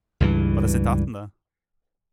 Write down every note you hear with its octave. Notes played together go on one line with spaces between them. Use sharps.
C#2 G2 E3